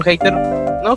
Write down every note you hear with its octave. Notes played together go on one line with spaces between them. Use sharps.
D3 G3 B3 D4 D5 F5
D5 F5
C5 E5
D5 F5